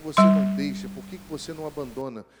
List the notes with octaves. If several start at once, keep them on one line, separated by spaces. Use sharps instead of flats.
G3 C6